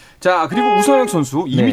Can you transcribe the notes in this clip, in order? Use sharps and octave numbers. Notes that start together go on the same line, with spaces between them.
G#4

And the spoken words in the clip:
자, 그리고 우성혁 선수 네.